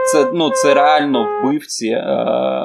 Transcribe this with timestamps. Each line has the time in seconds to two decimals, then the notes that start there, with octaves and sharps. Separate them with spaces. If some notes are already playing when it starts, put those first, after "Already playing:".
Already playing: C5
0.50 C5
1.14 G#4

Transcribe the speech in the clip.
Це ну, це реально вбивці е,